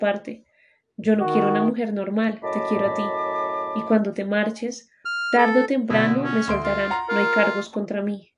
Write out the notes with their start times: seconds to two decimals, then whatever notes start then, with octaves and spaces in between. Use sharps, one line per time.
1.20 D#3 F#4
2.43 F#2 A2 D#5 A5 B5 D6
5.05 F6
5.38 A4
5.90 B2 D3 E4
6.23 C#4
6.47 D2 C6 D7
6.64 F4
6.90 F#5 A#5 C6
7.09 F4 A#4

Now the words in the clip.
parte. Yo no quiero una mujer normal, te quiero a ti. Y cuando te marches, tarde o temprano me soltarán, no hay cargos contra mí.